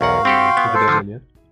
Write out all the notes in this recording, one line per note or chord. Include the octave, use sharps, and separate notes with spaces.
B1 E2 F#4 A#4 F5 F#5
C4 G4 A4 G5 C6
B3
A4 C5
D3 F3